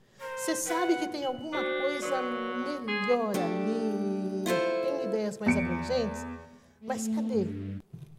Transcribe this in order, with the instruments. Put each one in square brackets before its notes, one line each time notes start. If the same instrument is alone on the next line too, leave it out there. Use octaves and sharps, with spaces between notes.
[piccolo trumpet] C5 [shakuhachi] A#5
[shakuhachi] B4 [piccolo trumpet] F#5
[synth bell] F#7
[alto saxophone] D4 [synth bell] F#4 C5 D5
[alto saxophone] F#3 [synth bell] B4 D5
[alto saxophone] G#4 [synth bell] C6 D#6 G#6
[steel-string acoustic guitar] A3 D4 G4
E4 F4 A4 C5
[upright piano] E2 C#7 D7
[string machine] A3
G2